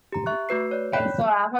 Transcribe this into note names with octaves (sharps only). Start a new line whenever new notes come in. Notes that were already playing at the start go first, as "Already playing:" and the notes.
G4 A#5
E5 C#6 F#6
A3 F#4 B4 C7
C#5 D5
C#5 D5 G5 B5 F#6 B6